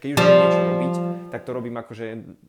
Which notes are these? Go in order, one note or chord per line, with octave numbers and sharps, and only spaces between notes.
F3 G3